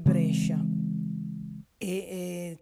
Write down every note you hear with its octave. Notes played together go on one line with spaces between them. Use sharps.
C#3 E3 G#3 C4